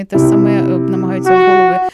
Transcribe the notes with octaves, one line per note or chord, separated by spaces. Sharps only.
C3 E4
F#4